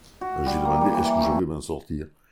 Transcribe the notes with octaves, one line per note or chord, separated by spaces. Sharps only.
F#4
G3
A#3
G3
E3
A3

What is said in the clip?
Euh, j'ai demandé est-ce que je vais m'en sortir?